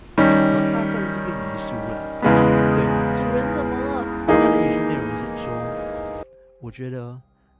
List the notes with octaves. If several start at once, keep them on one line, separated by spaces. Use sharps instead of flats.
D#3 G3 C#4
E2 C#3 G#3 B3
E3 A#3 D#4 G#4